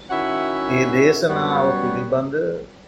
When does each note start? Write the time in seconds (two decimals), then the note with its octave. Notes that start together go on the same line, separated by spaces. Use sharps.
0.10 D#3 C#4 E4 F#4 E5 F#5
1.29 F#2 G3 B3 C#5 F#5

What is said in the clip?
ඒ දේශනාව පිළිබඳ